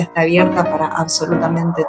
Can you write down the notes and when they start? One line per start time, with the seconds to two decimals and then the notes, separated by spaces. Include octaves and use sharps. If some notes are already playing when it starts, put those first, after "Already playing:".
Already playing: A#1
0.38 G#2 F#3 C#4 D#5
0.52 C#5
0.65 D#5
1.30 A#2 A#3 C#4 E4